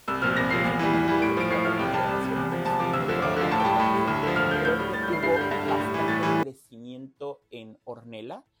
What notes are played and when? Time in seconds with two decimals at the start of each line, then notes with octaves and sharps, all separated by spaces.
0.08 C2 E6
0.22 A#2 F3 F6
0.37 C2 A#6
0.50 A#2 F3 C7
0.65 E2
0.79 E3 G3
0.93 E2
1.08 E3 G3
1.22 A2 D7
1.37 F3 D7
1.50 A2 C7
1.65 F3 F6
1.79 C2 G5
1.93 C3 G3 A5
2.08 C2
2.22 C3 G3
2.36 E2
2.51 C3 F3
2.65 E2 A5
2.79 C3 F3 D6
2.93 D2 E6
3.08 D3 F3
3.22 D2 D6
3.36 D3 F3
3.51 A2 A5
3.60 G5
3.65 G3 A5
3.79 A2
3.94 G3
4.08 D2
4.23 D3 F3
4.36 D2 F6
4.51 D3 F3 G6
4.65 A2 G6
4.80 G3
4.94 A2 A6
5.03 G6
5.08 G3 C7
5.23 G2 C7
5.36 D3 G3 G6
5.51 G2
5.65 D3 G3
5.80 A2
5.94 E3 G3
6.08 A2 A6
6.23 E3 G3